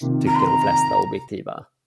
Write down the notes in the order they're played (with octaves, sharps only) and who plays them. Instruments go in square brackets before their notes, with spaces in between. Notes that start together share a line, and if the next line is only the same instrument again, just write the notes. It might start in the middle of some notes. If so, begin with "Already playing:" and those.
Already playing: [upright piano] C3 D#3 A#3 F4
[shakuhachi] A#5
C6
A#5